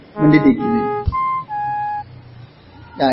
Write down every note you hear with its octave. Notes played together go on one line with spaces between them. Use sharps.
G#3
G#4
C6
G#5